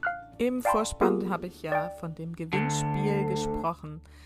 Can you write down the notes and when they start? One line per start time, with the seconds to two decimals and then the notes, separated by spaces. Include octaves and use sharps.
0.03 F5 F6 F#6
0.65 D5 F5 G5 A5 B5 C6
1.01 A#3 B3 F4 G4 G#4 A#4
1.72 D5 G5
2.53 D2 D3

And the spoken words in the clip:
Im Vorspann habe ich ja von dem Gewinnspiel gesprochen.